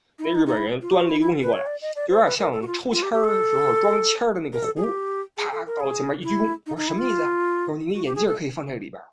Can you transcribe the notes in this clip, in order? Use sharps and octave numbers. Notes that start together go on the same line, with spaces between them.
D#4
E4
D#4
D#4
E4
F4
G4
F#4
E4
E4
B4
C#5
D5
D#5
D5
C5
B4
A#4
A4
F#4
F4
F4
G4
G4
A4
A#4
A4
G#4
G4
G#4
A4
A#4
G#4
E4
D#4
D#4
E4
F4
F#4
G4
G#4
A4